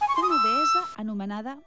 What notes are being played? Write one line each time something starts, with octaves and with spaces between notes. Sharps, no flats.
G#5
C#6
C6
D#6
E6